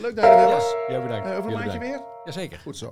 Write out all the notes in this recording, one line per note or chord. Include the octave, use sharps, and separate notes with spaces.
A#4 C#5 E5 F5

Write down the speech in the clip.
Leuk dat je er weer Ja, was. jou bedankt. Eh, over een maandje weer. Jazeker. Goed zo.